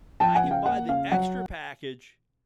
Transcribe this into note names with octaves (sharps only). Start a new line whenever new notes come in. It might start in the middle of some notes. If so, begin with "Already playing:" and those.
F3 G5 A5
F#5 G#5
C#3
F5 G5
A#3 F#5
C#3 F5
F#3 F#5